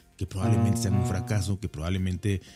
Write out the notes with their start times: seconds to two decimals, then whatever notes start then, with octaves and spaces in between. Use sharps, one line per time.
0.42 A#2
0.91 B2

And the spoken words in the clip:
que probablemente sean un fracaso, que probablemente